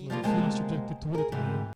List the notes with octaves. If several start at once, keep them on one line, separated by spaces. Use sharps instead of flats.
F3 G3 A#3 F4
C3 G#3 A#3 B3 C5 A5
G#4 A#4
D2 G#2 C3 E3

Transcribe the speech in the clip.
filosofia, nosso tipo de arquitetura também.